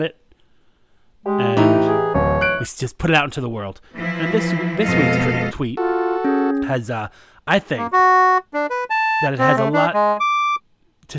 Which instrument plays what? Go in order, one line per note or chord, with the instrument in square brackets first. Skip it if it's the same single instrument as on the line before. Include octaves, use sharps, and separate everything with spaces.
[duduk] G#3 [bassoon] G4
[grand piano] A2 [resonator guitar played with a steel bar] E3 D#4 [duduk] A3
[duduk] G#4
[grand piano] D1 [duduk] C#5
[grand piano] F#6 D7
[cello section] E3 F3 E4
F2 B2 G#3 A4 D#5 F5
[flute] F4 [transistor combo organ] F#4 A4
[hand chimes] C#4 [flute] G#4
[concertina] A#3
F#4
D4
B4
A5
C4
A3
D4
G#3
D6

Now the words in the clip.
it, and we just put it out into the world. And this this week's tra- tweet has, uh, I think, that it has a lot to